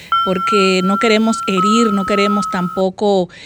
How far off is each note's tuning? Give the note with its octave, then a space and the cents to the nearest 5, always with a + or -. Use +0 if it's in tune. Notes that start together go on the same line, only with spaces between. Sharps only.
E6 +45
E6 -40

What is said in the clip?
porque no queremos herir, no queremos tampoco